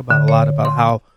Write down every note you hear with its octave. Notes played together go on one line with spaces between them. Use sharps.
D3
C#5
C6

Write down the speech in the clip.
about a lot about how